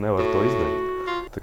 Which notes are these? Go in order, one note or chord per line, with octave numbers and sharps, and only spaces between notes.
A2 F#4
F4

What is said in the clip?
nevari to izdarīt. Tā